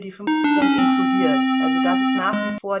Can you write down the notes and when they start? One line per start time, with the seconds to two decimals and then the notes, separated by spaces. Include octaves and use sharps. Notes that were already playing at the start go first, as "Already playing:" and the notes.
0.27 D#4
0.44 D4
0.62 C#4
0.79 C4
2.33 G#3